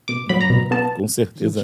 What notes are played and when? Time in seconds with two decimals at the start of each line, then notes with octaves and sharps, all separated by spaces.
0.08 B2 D6
0.29 F#3 B5
0.41 A#5
0.50 B2
0.71 B3 A5